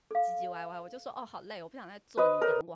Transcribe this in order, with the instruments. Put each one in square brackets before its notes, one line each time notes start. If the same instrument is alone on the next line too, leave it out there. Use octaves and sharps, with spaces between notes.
[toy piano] A4 F5
[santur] B4 D#5 [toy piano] C5 C6
[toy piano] A4 C#5 [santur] A#4